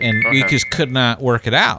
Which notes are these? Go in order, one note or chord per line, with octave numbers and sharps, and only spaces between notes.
C7
A6
C#7
C7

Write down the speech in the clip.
And we just could not work it out.